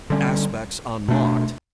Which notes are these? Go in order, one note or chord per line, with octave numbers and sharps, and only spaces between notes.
D3 G3 C#4
B2 A3 D4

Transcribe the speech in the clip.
Aspects unlocked